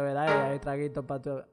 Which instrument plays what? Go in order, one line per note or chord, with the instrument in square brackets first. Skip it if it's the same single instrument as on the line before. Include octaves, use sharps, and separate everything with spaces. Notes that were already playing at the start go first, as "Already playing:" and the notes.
[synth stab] G#2 D#3 G#3 A#4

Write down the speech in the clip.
verdad. Y hay traguito para